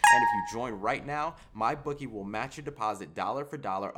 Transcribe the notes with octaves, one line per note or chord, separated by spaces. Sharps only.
G#5 A#5